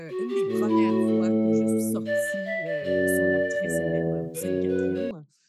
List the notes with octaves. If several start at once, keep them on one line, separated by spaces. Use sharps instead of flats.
F#4
G4
A2 F#4
E4
F#4
A4
D5
D5
E5
D5
F#2 D5
E2
B4
F#2 C#5
B4
C#5